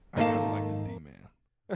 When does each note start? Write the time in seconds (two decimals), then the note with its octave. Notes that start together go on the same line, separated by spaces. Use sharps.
0.17 G#2 D#3 A#3 A4 F5 A5